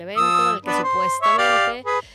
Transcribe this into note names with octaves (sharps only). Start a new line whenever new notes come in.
F3 D#6 E6
B3 D4 B4
C5
C#5 E5 C#6
G4 D5 F5
G#4 B4